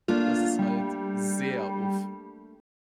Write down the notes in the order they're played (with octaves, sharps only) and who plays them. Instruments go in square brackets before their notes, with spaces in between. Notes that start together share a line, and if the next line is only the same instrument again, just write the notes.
[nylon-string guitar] A3 A#3 D4 [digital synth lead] F4
[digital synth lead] G3